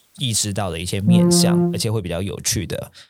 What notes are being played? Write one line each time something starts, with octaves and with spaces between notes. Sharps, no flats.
F3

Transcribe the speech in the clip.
意识到的一些面向，而且会比较有趣的。